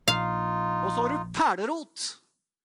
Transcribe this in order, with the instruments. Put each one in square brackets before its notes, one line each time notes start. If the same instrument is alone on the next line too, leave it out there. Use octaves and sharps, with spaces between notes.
[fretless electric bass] A#1 [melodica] D#4 F4 [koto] F5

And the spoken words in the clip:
Og så har du perlerot.